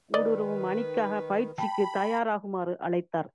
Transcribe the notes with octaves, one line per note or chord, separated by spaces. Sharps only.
D#3 B4 D5 D#5
G5 A5 B5